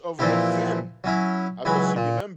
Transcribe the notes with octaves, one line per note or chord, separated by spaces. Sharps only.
A#2 E3 F3 C4 E4 G4
F#3 C#4 E4
C#2 E3 F#3 G#5 B5
A#2